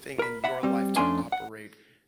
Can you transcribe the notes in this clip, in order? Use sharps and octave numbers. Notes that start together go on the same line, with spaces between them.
A#4 B5
E5 F#5 B5
G3 C4
F2 A3 C#4 D4 G#5 C6
F#5